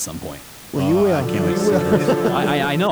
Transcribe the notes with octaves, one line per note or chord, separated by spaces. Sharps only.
D3 F3 F#3 A4